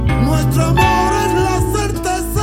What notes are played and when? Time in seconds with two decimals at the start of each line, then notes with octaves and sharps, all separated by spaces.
0.09 C3
0.77 F#4 A5